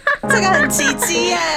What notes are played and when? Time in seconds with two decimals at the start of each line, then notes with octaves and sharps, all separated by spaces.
0.23 C2 C3 F3 G#3 C4
0.69 D#3 A#3 D#4 G#4
1.15 F3 A#3 C4 F4 A#4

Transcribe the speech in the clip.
这个很奇迹耶！